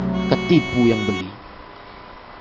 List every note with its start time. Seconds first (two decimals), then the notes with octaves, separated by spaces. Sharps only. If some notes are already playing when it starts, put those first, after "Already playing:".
Already playing: C2 C3 F#3 A3
0.13 F#4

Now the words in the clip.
ketipu yang beli.